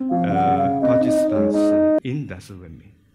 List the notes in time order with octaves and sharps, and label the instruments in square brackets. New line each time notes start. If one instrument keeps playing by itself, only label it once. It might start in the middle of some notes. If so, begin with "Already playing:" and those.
Already playing: [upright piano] C4
[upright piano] F3 [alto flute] F5
[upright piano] C#3 [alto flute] F5
[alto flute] F#5
[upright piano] C#3
[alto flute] F5
[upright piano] C#3
[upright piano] C4 [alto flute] D#5
[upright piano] D#4
[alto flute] D#5
[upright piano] D#4
[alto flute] C#5
[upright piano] G#3
[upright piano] D#4 [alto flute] D#5
[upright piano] D#4